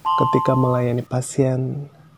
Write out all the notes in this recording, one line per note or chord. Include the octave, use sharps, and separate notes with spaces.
A5 C6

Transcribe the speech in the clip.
ketika melayani pasien